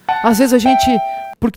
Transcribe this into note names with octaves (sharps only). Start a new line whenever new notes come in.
F#5 A5
E5 G5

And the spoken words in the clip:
Às vezes a gente, porque